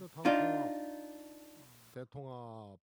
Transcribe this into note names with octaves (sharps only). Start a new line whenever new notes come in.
D4 D#4 F4